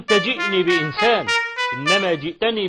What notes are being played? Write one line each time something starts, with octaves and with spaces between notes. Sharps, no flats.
D5
F4
F#4
G#4
A#4
B4
D5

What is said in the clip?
تجئني بإنسان إنما جئتني